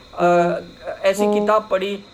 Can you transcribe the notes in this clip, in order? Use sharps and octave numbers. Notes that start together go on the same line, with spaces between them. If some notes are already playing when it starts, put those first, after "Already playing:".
F3
G#3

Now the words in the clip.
आ, ऐसी किताब पढ़ी